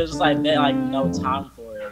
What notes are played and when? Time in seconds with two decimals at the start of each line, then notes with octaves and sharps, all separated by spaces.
0.12 D3 D4
0.24 D3
0.37 D3
0.49 C3 C4
1.03 F2
1.14 G2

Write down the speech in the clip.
It's just like they like no time for it.